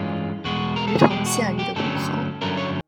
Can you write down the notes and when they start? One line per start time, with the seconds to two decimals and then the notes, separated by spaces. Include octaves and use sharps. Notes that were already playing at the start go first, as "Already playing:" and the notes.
Already playing: G2 E3 G#3 C#4 F4
0.44 E2 B2 G#3 F#4
0.76 A#4
0.87 A4
0.99 G#4
1.10 E2 B2 G#3 G4
1.26 F#4
1.59 G4
1.76 G2 D3 F#3 A3 C#4 A4
2.41 G2 D3 F#3 A3 C#4 A#4
2.58 C#5